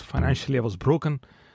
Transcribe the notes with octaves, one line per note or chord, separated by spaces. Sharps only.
E2